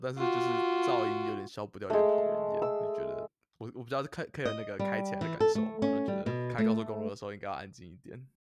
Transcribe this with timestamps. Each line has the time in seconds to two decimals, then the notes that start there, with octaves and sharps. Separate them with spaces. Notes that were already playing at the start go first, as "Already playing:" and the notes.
0.18 F4 F#4
1.90 G#3 A3
2.62 E6
4.45 D#5
4.79 G3
5.21 E3
5.40 A4
5.55 A3
5.82 C#4
6.08 G3
6.26 B2
6.58 A3